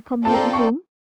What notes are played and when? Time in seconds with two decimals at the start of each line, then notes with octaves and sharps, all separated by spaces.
0.25 C4 F4 A4 D5 G5 A5
0.34 A#5
0.53 C#6